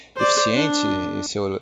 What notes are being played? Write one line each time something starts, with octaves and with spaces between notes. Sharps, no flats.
C5 D5
D4